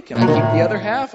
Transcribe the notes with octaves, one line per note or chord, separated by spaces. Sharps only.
A#2
F#3
D#3
A2